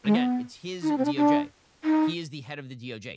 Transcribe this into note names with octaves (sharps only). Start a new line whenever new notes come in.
G#3
B3
D#4
D4
C4
D4
D4
D#4